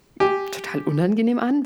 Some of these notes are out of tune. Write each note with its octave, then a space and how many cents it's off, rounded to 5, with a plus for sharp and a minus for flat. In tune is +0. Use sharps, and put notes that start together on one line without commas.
G4 +0 G#5 +0